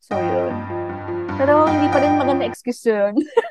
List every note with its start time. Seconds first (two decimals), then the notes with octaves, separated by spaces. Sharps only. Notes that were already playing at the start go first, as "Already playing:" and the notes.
0.11 G2 D#5 G5
0.30 F3
0.50 G2
0.70 F3
0.89 G2
1.08 F3
1.29 G2
1.47 F3
1.66 G2 D#5 G5
1.86 F3
1.92 D#5 G5
2.05 G2
2.25 F3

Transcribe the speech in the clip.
So, yun. Pero, hindi pa rin maganda excuse yun.